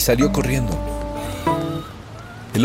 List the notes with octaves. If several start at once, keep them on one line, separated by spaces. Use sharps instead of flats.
G3 D4
D3 E3 E4